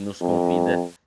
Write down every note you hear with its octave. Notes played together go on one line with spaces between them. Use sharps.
F2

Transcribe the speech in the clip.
nos convida